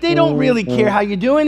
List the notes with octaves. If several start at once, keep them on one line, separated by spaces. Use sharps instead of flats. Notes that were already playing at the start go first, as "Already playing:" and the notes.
D3
B2